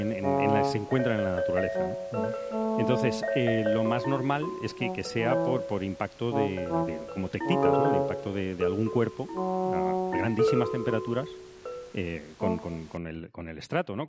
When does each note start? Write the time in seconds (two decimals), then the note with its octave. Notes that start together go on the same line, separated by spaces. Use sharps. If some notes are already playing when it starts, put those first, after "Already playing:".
Already playing: C#5
0.24 C#3 E5
0.91 E5
0.99 C#5
1.19 C#5
1.38 C#5
1.57 E5
1.75 F#3 C#5
2.14 A3 B4
2.24 C#5
2.34 B4
2.51 A3 B4
2.90 C#5
3.23 E5
3.28 C#5
3.47 E5
3.66 C#5
3.85 F#4
4.04 E4
4.43 F#4
4.81 F#3
5.05 B4
5.19 E3
5.31 C#5
6.32 C#3
6.57 C#5
6.66 B4
6.70 E3 C#5
7.09 B4
7.41 E4
7.47 C#3 F#4
7.63 A4
7.73 B4
7.85 C#5
8.61 A4
8.86 F#4
9.29 E4
9.37 F#3 F#4
10.13 E4
10.39 A4
10.48 B4
10.56 A4
10.64 F#4
10.89 F#4
11.65 B4
12.41 A3